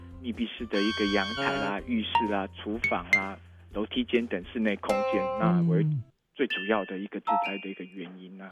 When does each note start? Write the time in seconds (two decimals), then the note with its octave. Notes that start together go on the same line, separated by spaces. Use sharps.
0.73 C#6 G6
1.37 C#3 F6
2.15 A#5
2.84 C#7
3.13 C7
4.89 C4
6.50 A6 E7 F7 G7
7.27 F5 A5 A#5 E6
7.44 D7 D#7 F7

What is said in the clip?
密闭式的一个阳台啦、浴室啦、厨房啦、楼梯间等室内空间，那为嗯最主要的一个自灾的一个原因啊。